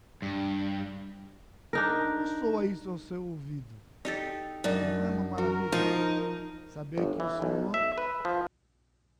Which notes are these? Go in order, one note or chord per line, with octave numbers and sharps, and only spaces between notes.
G2
D4 D#4 A#4
D#4 G4 A4
F#2 D4 D#4
F#4 A#4
F3 D#4 F5 C#6
G1
E3
B1
E5
B4
F3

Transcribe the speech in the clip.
Como soa isso ao seu ouvido? Não é uma maravilha? Saber que o Senhor